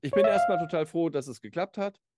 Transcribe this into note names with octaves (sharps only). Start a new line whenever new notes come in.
C#5
E5
F5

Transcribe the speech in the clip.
Ich bin erstmal total froh, dass es geklappt hat